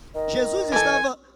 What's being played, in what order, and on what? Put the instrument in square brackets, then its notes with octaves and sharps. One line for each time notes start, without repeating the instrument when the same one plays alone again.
[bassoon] D#3 [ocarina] D#5
[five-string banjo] E3 A4 [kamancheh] G#5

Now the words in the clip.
Jesus estava